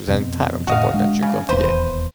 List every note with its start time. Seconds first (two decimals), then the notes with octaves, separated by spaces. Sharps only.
0.07 F2 B2 C4
0.67 D2 A2 F#4 D#5 F5
0.94 G#3 D4
1.23 C#3
1.49 D#1 E2 B4 C5